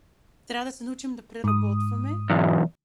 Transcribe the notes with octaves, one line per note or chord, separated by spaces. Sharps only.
G#2 D#6
B1 E2